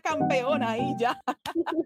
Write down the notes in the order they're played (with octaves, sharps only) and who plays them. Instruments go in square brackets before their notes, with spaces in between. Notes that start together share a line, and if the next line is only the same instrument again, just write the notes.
[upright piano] D#5
D#3 G3 C4 F#5
A#2 A3 C4
C3 F#3 A#3 G5